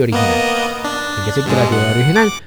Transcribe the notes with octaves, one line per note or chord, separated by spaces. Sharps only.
A#3 B3 D#5
D4
G2 B2 G#3
F#5
D6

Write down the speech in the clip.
original. Y que ser creativa y original,